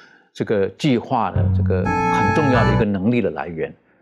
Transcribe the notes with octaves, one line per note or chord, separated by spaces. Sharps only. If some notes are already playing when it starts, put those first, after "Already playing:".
F#2
A#1 C4 D4 A4 G#5
A2
B1 A4 B4 D5